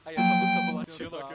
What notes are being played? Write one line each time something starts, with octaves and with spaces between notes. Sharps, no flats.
F3 F#3 A#3 G5